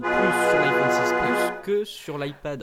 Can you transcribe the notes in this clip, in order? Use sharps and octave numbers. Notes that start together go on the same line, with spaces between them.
B2 F#3 F4 G#4 B4